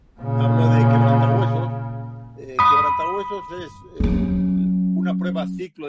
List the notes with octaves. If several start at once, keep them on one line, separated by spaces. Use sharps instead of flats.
A#2 C#3
B5 D#6
F#3 C#4